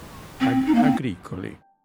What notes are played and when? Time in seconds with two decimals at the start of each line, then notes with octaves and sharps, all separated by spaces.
0.40 C4
0.66 D#4
0.74 A#3
0.83 C4